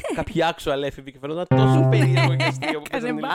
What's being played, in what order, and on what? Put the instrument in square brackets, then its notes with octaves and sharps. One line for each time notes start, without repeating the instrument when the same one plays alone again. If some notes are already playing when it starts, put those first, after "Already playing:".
[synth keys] C3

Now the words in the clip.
κάποιοι actual έφηβοι και φαίνονταν τόσο περίεργο και αστείο που παίζανε Έκανε μπα.